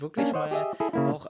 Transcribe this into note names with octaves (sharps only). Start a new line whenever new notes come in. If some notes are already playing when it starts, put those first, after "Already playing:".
A#3 C#4 D4
C5 C#5 D#5 F#5
G4 G#4 D#5 E5
E4 G#4 A4
C#3 A#3 E4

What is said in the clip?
wirklich mal auch